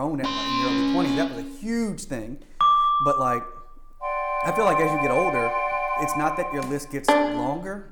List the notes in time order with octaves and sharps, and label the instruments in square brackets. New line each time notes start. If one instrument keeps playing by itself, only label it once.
[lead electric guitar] C#4 C6
[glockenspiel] D6
[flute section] D5 F#5 G5 C6
[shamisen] D4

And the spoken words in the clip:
own at like in your early twenties, that was a huge thing. But like, I feel like as you get older, it's not that your list gets longer,